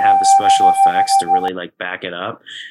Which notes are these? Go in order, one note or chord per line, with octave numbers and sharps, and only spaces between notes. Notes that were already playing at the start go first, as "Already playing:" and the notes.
Already playing: G5